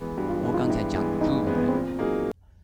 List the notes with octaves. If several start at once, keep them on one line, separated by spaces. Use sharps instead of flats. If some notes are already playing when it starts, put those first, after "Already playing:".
Already playing: E3 G#3 B3
G2 F#4
F4
E3 G#3 B3 E4
F4
D#4
G2 E4
E3 G#3 B3
G2 D#4
E3 G#3 B3 C4
B3
A#2 C4
F#3 A#3 D#4 G#4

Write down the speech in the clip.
我刚才讲救缘，